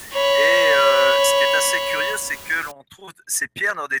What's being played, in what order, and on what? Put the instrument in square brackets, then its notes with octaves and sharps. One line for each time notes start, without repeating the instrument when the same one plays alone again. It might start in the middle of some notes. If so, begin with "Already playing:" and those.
[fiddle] C#5 B5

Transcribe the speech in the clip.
Et euh, ce qui est assez curieux, c'est que l'on trouve ces pierres dans des